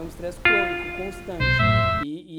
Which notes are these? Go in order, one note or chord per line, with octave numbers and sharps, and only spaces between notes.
F4
B1 C5
A1 F#2 A2 E5
F1